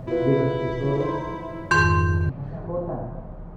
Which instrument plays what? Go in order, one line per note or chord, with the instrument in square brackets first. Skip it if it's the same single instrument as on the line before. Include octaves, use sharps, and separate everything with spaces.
[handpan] B2 F4 B4 [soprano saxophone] E4
[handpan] D#4 C5
[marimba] F2 G#2 [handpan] D#3 [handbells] C6 G6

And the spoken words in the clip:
de los tesoros que no se agotan.